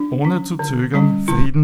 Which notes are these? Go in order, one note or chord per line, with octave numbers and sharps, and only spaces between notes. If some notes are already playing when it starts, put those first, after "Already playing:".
Already playing: D4
C#4
D3
G3 C#4
D3 E4